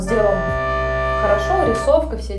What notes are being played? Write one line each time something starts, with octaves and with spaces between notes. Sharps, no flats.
C3 D5